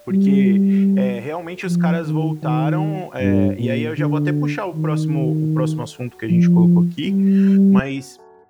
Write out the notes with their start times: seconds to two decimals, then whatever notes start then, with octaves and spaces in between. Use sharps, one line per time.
0.11 G3
1.66 F3
2.05 D#3
2.44 D#3
3.20 G2
3.59 A#2
3.98 D3
4.75 D#3
6.30 F3
7.08 G3